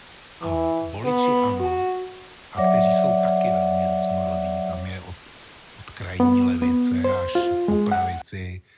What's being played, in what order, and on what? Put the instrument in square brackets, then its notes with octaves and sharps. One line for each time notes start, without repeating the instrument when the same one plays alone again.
[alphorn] E3
B3
F#4
[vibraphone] F#3 C#5 D5 E5 F#5 D6
[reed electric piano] B3
B3
C5
F4
G#3
F#5